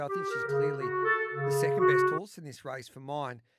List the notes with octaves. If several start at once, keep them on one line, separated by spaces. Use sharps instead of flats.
G4
A#4
C#3
F#4
A4
C#3
F#4